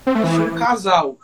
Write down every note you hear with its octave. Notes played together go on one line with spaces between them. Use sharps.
C4
A3
E3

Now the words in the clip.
tinha um casal.